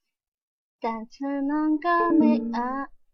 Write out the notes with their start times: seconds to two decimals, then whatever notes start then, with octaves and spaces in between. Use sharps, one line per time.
2.00 A4
2.10 D4
2.20 A#3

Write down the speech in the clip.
但是啷个没啊？